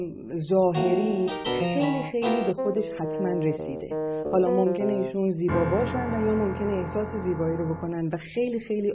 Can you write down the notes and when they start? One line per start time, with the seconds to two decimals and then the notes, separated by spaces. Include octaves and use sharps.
0.75 A2 A#3 F#4
1.28 D#4 G4 A#4
1.45 B2 D4 A4 A#4 B5 C6
1.60 F3 A#5
1.80 D#3 C#4 B5
2.22 A3 B3 E4 F4 G4 A#4
2.58 C4
2.75 E3
3.03 D#3
3.58 D#2
3.91 D#3
4.24 D2
4.46 B3
4.66 F3
4.80 C3
5.49 F1 B1 C5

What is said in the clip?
ظاهری خیلی خیلی به خودش حتما رسیده. حالا ممکنه ایشون زیبا باشند و یا ممکنه احساس زیبایی رو بکنن و خیلی خیلی